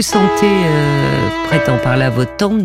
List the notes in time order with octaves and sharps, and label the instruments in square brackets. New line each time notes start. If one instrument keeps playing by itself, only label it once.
[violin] E4 [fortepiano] G#4
[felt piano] D5 G6 C#7